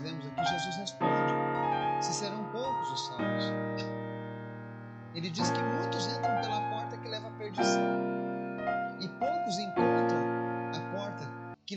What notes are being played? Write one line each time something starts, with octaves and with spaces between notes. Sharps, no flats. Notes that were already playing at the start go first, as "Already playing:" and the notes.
Already playing: C3 C#4
F5
G5
C#3 F3 A#3 D#4
A#5
G#5
G5
G#5
A#5
A#2 G3 A#3 D#4
A#2 F3 A#3 C#4
F5
G5
G#5
C3 G3 A#3 F4 G5
D#5
F5
F5
A#2 F3 A#3 C#4 F4